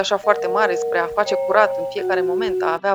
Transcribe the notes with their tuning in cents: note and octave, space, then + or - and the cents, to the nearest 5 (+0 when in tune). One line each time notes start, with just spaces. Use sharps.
A#4 +0 D#5 +0 F#5 +0
C#5 -35 G5 +5 A#5 +0
F#4 +0 F#5 +5